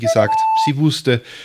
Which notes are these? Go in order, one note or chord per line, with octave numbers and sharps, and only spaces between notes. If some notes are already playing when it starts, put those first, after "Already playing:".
E5
E5
A5